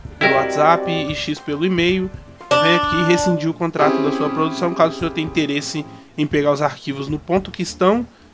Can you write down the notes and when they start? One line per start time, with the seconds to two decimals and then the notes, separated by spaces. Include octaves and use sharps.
0.21 G3 C4 E4 F#4 A#4 D5 D#5 G5
2.51 D4
3.79 C4 C#4 E4 G4 G#4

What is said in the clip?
pelo WhatsApp e X pelo e-mail, vem aqui rescindir o contrato da sua produção, caso o senhor tenha interesse em pegar os arquivos no ponto que estão,